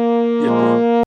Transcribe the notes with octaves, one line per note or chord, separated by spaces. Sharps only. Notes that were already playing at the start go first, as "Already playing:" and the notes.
Already playing: A#3
A#2 F3 G#3